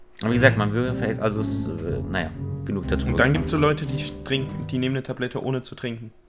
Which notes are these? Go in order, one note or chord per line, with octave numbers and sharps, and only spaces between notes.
A#1 A2 E3
B1 A#2 G3 C4
G#1 G#2 F3 A3 C#4
F#1 E2 C#3
G1 F#2 C#3
C#2 C3 D#3 G#3 C4
F1 D#2 D3 G3 B3
D2 D3 G3 B3
G2 D#3 G3 B3